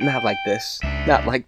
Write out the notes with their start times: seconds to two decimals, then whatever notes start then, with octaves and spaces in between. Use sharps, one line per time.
0.01 G5
0.83 C#2 D4 E5